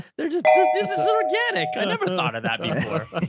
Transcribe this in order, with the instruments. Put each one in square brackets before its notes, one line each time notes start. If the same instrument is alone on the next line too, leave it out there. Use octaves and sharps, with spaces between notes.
[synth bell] D#5 F#5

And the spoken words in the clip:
they're just this is organic. I never thought of that before.